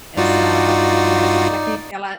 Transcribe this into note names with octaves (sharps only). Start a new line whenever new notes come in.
G2 D#4 F4 F#4 D5